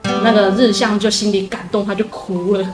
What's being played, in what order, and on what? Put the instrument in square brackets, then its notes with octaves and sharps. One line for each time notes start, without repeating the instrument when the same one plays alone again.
[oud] G3 B3